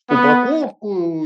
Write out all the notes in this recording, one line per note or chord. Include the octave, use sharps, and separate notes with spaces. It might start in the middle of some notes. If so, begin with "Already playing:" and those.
B3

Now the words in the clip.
упаковку